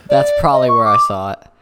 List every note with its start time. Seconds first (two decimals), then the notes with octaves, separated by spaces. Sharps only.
0.10 D5
0.52 D#5
0.69 C#6
0.85 D6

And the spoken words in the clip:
That's probably where I saw it.